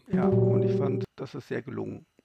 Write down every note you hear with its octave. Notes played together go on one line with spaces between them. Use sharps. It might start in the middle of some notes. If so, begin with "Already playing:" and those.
F#3
G3
A#2